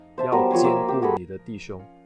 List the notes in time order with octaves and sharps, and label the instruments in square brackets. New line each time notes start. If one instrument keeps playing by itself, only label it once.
[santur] C5 E5 A5
F#3 G3 B3 A#4
F3 C#5 G#5 C6
A#3 D5 E5 E6
G4
F#4 G#4 A4 B5